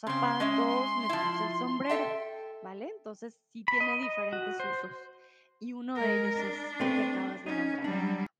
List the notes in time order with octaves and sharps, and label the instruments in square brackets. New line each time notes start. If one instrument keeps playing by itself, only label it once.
[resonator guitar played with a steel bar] C#3 C4 [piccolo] C6
[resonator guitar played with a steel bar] G#3 C#4 E5
F3 E4
A4 E5 G5
[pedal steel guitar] B5
D#5
D#5
F#4
C5
[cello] G#3 A#4
D4
[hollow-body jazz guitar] A3 C4 B4
[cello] C#4 [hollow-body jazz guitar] D#4
[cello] F#3 G3 [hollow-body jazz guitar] D4